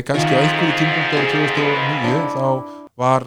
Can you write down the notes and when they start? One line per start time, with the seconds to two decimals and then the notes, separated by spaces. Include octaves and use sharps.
0.14 F2 G#2 D#3 F4 C#6
1.12 G#4 C6
1.57 B4 G5
2.04 D4 E4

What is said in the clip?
kannski á einhverju tímpunkti árið 2009 þá var